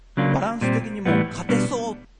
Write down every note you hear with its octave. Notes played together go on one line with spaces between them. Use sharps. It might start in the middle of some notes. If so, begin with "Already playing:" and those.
C#3 F#3 A#3 D4 F4
A#2 G3 C4
A2 E3 G3 B3
B2 G3 B3 D4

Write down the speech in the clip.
バランス的にもう勝てそうっ